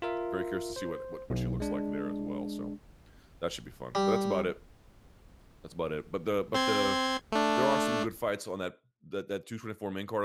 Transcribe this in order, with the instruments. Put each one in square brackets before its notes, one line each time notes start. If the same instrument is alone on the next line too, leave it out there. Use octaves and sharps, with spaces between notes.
[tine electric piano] F4 A#4 E5
C5
B1
G#3 D4
[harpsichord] G3
[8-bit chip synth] C4 C6 G#6
A3 D4